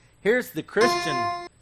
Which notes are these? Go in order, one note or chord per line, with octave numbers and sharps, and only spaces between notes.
F4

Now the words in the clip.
Here's the Christian